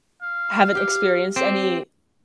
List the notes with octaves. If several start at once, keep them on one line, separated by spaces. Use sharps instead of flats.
F5
G4 G5
C4 G4